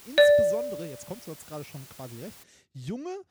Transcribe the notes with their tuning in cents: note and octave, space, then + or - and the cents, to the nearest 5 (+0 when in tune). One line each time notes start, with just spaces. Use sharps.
D5 -5